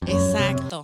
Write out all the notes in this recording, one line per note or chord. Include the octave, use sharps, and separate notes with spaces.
F2
F#2 C#5
C3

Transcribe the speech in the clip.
Exacto.